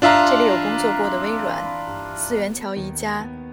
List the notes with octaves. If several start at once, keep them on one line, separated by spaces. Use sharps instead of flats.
D4 F4 E5 F5 A#5